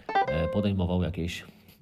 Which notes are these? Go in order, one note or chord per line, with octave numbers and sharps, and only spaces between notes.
A4
G4
B4
C5